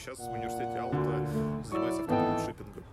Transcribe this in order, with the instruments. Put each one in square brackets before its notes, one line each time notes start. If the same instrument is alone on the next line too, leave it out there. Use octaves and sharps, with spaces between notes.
[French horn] A#2 [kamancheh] F#5
[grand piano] D2 D3 [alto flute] F#4
[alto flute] A3
[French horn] F#3 [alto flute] E4 [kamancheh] D5 [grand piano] C#6 E6
[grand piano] G#1 D#4 G5 [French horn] E3 [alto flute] B3 [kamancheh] A4